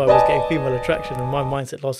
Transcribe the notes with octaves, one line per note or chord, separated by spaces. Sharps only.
B4 D5 D#5 G#5 A5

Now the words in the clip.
I was getting female attraction, and my mindset lost.